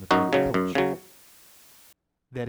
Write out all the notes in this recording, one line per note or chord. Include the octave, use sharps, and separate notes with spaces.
F#2 D#4 F#4
C#3 F#3
F#2
C#3 F#3